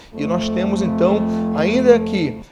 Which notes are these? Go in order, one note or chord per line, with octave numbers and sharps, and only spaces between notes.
F2 A3